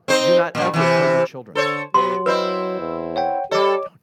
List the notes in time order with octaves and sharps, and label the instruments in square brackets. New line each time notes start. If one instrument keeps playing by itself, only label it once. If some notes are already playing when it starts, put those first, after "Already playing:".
[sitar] C4 D#4 C5
G2 A#2
C3 E3
[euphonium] D3 [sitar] A4 C5 C#5
[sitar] B2 B3 [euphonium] F#3 [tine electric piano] G4 [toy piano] C6
[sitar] C4 E4 C5 [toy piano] B4 D#5 [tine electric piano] E6
[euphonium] E2
[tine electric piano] C#5 F#5 G5
[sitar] G3 A4 [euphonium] G4 [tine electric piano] C#5 D6 [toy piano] D#5